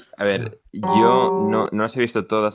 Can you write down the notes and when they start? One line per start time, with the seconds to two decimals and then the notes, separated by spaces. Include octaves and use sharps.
0.83 F#3 G3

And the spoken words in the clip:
a ver, yo no, no las he visto todas.